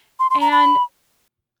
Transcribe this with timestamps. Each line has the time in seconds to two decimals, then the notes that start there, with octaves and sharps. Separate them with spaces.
0.20 C6
0.30 C6
0.41 A#5
0.52 B5